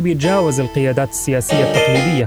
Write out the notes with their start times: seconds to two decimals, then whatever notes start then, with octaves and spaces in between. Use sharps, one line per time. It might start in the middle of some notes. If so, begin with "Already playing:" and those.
0.24 E4 A4
1.49 A#1 D3 G3 C#4 D#4 C#5
1.74 A#4 C5 D5 D#5 A5
1.95 B3 C4 F4 G#4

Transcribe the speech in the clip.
بيتجاوز القيادات السياسية التقليدية